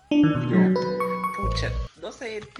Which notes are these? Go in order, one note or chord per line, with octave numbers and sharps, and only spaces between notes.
D4
D#3
B2
F#3
B4
C#6
C#6
A1
A#1